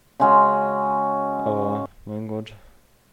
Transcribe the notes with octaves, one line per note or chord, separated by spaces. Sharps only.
C#3 G#3 C#4 F#4